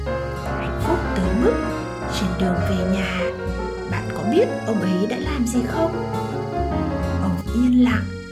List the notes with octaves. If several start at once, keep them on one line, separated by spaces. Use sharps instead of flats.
A#2 C5
C2
C2 A4
C4
F#3 C#4
C#4
D#4
A#2
C2
C2 F4
D#5
F#3 C#5
F#3 C5
A#4
F#3 A4
F#4
A2 F#4
F4
A2
C#4
F#3 D#4
F#3
A2 F#4
A4
A2 A#4
A4
C#3 F#4
F4
F2 D#4
C#4
F2